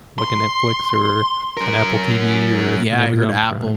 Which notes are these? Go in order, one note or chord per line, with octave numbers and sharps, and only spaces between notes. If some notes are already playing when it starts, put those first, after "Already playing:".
C6
F#2 A#4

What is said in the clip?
like a Netflix or an Apple TV or Yeah, I heard Amazon Apple Prime.